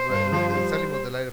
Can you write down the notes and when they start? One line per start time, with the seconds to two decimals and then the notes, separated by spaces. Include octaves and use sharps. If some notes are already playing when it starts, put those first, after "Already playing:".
Already playing: C5
0.10 G2
0.32 F3
0.54 G3